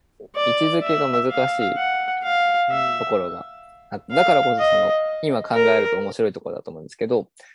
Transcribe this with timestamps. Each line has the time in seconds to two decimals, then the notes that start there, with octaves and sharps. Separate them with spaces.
0.35 D5
0.82 E5
1.30 F5
1.77 F#5
2.24 F5
2.71 E5
4.12 F5
4.59 D#5
5.54 A#4